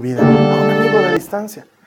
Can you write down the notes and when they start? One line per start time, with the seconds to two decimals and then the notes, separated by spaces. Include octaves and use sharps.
0.18 D3 G3 A#3 D4 A4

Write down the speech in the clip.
vida, a un amigo de distancia.